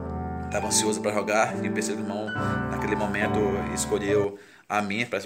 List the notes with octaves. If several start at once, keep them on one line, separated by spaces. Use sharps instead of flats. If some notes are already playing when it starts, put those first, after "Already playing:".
Already playing: E2 C3 F#3 A3
G5
A2 G3 A5
A2 G3
F#6
D2 C3 G3 E6
A5
D2 C3 G3 F#5
C3 D5